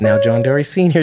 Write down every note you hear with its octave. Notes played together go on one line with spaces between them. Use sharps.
C#5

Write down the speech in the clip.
Now John Dorie Sr.